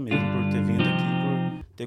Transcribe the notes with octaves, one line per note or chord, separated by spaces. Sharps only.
G2 D3 G3 D4 F4
C3 F3 C4 D#4 G4